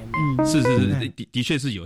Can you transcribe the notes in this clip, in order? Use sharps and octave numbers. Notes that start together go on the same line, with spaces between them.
C6
D#4
B4
G2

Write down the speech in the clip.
有没有？是是是，的的确是有。